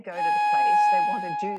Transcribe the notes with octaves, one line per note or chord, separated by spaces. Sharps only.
G#5